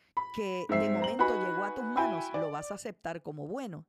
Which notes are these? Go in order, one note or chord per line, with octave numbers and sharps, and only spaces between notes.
B5
G#2 C4 E5 C7
C4 A#5 F#7
D#4 F#4 B4 G#5 B5
E4 F#4 G5 G#5 B5
D5